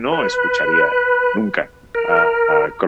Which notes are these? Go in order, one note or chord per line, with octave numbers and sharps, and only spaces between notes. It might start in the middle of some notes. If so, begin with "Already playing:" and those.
B4
A#4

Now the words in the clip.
no escucharía nunca a,